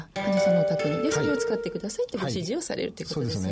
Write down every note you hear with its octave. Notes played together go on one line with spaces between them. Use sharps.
G3
F#5
A4
A#4